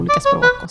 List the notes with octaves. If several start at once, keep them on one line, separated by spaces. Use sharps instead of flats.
D5
C#5
B4